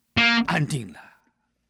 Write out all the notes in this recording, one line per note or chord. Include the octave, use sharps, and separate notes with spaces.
A#3